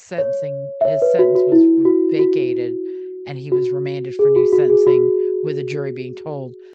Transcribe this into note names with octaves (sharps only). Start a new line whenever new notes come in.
C#5
E5
C#5
B4
F#4
F#4
E4
F#4
F#4
F#4
G#4
F#4
F#4
G#4
F#4